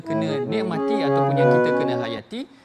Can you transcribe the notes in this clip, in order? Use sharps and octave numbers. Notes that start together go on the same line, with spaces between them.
A2 E4
G#4
A2
A4
C#4 G#4
C#3 G#4
B2 B4
C#4